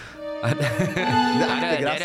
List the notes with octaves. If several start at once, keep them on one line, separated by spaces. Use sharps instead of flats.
D#4 D5
B3 G#4 A4 A5 F#6